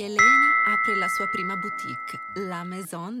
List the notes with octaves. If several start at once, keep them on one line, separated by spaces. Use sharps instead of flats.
E6 B6 C7